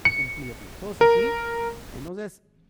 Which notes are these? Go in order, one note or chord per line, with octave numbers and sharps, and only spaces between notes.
C#7
A#4